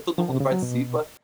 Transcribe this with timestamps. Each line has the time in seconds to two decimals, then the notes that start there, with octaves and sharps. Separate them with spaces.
0.18 F3
0.29 C3
0.40 C#3
0.51 F#3
0.63 B2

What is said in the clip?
todo mundo participa,